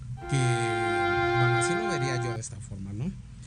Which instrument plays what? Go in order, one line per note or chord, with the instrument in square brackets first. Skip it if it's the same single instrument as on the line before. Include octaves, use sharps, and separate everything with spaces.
[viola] F4 G5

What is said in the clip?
que, bueno, así lo vería yo de esta forma, ¿no?